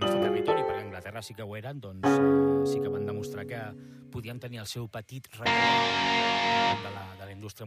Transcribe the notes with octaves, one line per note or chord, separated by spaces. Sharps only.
F3 G3 F4 D#6 F#7
F4 F#4 G#4
G4 A4 C5
C#3 B3 C#4
F#2 A#3